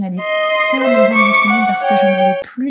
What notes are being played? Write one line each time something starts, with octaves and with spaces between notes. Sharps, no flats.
D#5 C6
C5 E5
C#6 D6
F#5
C#5 G5